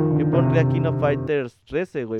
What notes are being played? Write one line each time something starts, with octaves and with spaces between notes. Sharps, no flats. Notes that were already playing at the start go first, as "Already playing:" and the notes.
Already playing: D#3 F3
D3
C3
C3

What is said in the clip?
yo pondría Kino Fighters 13, güey.